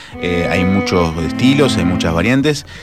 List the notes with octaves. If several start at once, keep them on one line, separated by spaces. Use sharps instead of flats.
B3
A2 C4